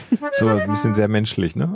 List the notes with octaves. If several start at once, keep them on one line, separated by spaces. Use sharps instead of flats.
D4
C#5
A4
D#5
D4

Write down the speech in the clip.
Ist aber ein bisschen sehr menschlich, ne?